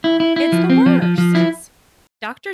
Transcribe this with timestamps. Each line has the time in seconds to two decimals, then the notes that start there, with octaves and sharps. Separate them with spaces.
0.04 E4
0.20 E4
0.36 E4
0.52 F3
0.70 C4
0.86 F3
1.02 F3
1.18 F3
1.35 E4